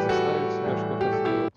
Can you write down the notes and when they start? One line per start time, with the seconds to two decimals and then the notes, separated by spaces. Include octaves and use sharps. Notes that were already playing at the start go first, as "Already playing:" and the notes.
Already playing: A2 E3 G3 G4 B4
0.09 F#4 A4
0.64 A2 E3 G3
1.01 G4
1.13 A4
1.25 E4 G4